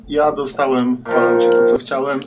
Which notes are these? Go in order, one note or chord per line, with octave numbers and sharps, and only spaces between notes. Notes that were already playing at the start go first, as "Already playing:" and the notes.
A#2 D#3 F3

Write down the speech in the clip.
Ja dostałem w Falloutie to, co chciałem.